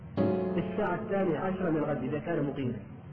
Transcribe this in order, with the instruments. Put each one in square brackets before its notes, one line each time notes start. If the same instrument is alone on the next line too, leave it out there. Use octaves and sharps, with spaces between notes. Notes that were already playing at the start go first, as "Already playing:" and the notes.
[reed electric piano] G#2 [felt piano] F#3 [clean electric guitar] A3 F4 G#4 [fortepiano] C#4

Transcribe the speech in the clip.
في الساعة الثانية عشرة من الغد إذا كان مقيما.